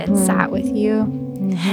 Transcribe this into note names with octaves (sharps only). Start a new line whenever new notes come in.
A3 B3 C#4 C#5
A3 B3 C4
C#3 B3